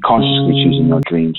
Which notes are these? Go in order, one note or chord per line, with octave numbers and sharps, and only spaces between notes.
C#3